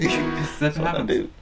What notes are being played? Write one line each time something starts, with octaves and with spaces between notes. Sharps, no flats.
D#3 B3 E4 F#4